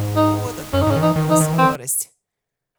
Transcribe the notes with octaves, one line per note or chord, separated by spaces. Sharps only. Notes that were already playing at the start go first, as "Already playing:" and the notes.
Already playing: G#2
D#4
F#2 C#4
D#4
G#2 C#4
D#3
E3 D#4
D#3
E3 D#4
D#3
E3
C4